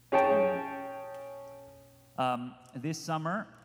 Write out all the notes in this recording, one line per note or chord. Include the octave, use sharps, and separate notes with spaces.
C#4 G#4 C#5 G5 A5